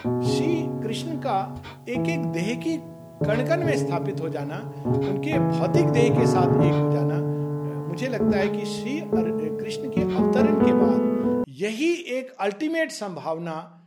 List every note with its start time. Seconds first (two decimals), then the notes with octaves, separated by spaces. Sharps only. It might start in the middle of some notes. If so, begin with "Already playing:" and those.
0.05 B2
0.25 C#3
1.95 E3
3.21 D3
3.63 C#3
4.85 B2
4.90 C#3
5.32 E3
5.74 D3
5.95 C#3
6.11 C#3
6.17 B2
6.38 C#3
6.49 C#3
6.59 D3
8.20 A3
8.28 G#3
9.13 A3
9.97 F#3
10.18 G#3
10.39 A3
10.60 B3
10.81 A3
11.23 B3